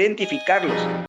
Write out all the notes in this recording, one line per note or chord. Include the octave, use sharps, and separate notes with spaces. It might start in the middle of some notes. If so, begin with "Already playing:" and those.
D#5 G#5
F2 B2 G3 D#4 G#4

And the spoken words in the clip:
identificarlos